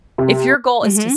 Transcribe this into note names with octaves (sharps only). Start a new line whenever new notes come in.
C3